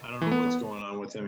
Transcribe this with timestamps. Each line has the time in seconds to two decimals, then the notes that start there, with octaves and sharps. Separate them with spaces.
0.21 E3
0.26 A3
0.31 B3